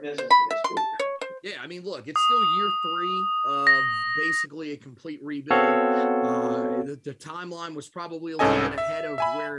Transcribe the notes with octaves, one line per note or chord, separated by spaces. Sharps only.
C5
B5
E5
C6
A5
C#5
C5
D#6
A#6
B3 C4 F#4 A4 C#5 F5
C2 G#2 C#4 A4 D#5 G#5
E5
E5 G#5 B5